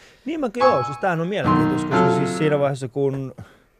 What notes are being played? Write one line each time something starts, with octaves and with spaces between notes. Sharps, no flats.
G#5 C#6 E6
B1 D#3 C6
C3 F#3 F4 A4 F6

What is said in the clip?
Niin mä, joo, siis tämähän on mielenkiintoista, koska siis siinä vaiheessa kun,